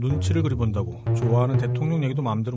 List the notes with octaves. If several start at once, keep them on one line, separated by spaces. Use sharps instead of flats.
F#2
G2
A#2
E2
F#2
A#2
A#2
B2
C#3
B2
C#3
D3
C#3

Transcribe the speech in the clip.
눈치를 그리본다고 좋아하는 대통령 얘기도 마음대로